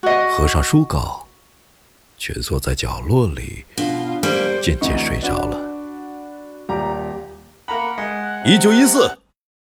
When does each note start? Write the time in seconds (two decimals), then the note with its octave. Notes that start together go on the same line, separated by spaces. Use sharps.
0.03 F#4 D#5
3.77 B2 D4 F4
4.23 G3 A#3 C5
4.81 D2 C3 E3 D#4 D#5 C#6
5.23 D4 F#4 B4 D5
6.69 D#1 G3 F4 G4 A#5 D6
7.68 A#3 F#5 A#5 B5
7.98 G#3
8.42 C3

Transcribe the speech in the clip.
合上书稿，蜷缩在角落里，渐渐睡着了。一九一四，